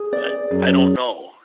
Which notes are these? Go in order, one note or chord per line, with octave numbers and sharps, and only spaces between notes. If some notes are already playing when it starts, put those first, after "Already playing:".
Already playing: G#4
D5
F#2 G#4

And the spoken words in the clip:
I, I don't know.